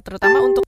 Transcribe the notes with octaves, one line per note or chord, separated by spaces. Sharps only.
G4 A5